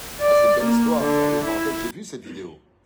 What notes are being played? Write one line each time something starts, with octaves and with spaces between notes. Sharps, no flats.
D5
A#3
D3
E4